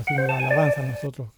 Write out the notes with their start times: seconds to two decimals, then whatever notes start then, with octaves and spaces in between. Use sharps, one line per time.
0.07 F#5
0.18 C5
0.29 A5
0.40 G#5
0.51 D5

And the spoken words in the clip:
hacemos la alabanza nosotros,